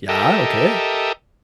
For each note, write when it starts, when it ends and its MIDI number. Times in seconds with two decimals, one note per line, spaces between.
0.09 1.12 67
0.09 1.12 69
0.09 1.12 70
0.09 1.12 75
0.09 1.12 76